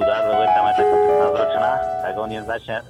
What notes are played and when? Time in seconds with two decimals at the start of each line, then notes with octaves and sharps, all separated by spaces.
0.01 E5
0.33 F#5
0.47 G#5
0.63 F#5
0.78 G#4
0.92 G#4
1.09 D5
1.24 D5
1.39 E5
1.54 F#5